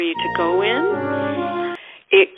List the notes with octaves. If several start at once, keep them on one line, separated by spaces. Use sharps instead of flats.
A#1 A#3 A#5
F#4 A#4
G#2 C3 C#4 D4
F4